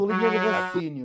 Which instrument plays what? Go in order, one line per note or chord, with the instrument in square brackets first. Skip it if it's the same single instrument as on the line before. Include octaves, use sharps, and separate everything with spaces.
[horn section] F#3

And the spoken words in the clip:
tua, linha de raciocínio.